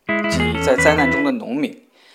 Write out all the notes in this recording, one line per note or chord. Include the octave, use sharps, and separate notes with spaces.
G#3 E4
E4
E2
G#4
C#4 A4
E2 B4
A4
E4 B4